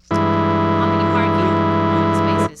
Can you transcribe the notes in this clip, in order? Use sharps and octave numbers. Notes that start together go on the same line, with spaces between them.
G2 E3 G#3 E4